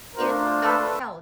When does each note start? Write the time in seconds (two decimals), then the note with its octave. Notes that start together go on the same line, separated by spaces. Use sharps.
0.15 A3 D4 F4 A#4 C5
0.63 A4 B4